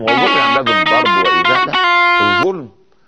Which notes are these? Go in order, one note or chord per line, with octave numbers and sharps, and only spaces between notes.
C#4
B3
C#4
D#4
D#4
F4
F#4
F4
F#4
F#4
F4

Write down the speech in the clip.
هو يعني لازم ضرب وإيذاء؟ لا الظلم